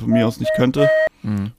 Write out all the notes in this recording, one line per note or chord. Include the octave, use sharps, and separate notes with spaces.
E5
D#5
D#5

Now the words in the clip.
von mir aus nicht könnte Mhm.